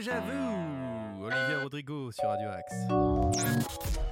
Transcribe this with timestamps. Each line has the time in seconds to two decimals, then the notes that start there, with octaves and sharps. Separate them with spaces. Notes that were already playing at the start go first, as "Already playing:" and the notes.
0.11 F2 E5
1.30 C4 F#6
2.19 C#5 D5 F#5
2.71 A#2 F#3
2.89 D4 F#4 D5 F#5 C#6
3.16 F5
3.42 A#2 C#3 A#3 G#6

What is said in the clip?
Déjà vu Olivia Rodrigo sur Radio Axe.